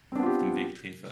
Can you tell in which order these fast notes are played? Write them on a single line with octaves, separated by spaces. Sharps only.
C4 D4 B3 F4 G4